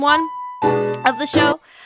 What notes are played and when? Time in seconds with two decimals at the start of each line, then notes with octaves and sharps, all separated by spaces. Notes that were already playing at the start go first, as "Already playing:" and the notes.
0.08 B5
0.62 B2 G#3 B3 D4 A5
1.33 A2 E3 B3 D4